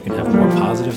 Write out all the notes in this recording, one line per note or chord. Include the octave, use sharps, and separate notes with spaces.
A2
B2
A#3
G3
F3